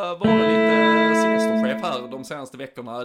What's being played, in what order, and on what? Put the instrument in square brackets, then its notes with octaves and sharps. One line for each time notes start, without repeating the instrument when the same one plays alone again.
[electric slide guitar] A3 [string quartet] E4